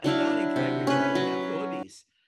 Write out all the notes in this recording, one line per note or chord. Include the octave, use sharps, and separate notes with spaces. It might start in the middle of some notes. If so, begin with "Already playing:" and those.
F#3 D4 E4 F5
C3
C#4 B4
F#3